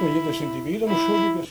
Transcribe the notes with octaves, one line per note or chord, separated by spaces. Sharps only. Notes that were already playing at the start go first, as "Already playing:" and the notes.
Already playing: E4
E4